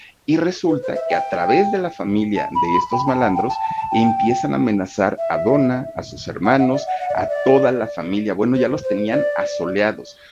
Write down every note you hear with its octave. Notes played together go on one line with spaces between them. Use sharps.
B4
C5
E5
G5
A5
B5
B5
G5
A5
F#5
G5
A5
A5
A5
G5
E5
F#5
E5
D5
F#5
F#5
D5
E5
D5
C5
C5
D5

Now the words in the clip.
Y resulta que a través de la familia de estos malandros empiezan a amenazar a Donna, a sus hermanos, a toda la familia. Bueno, ya los tenían asoleados.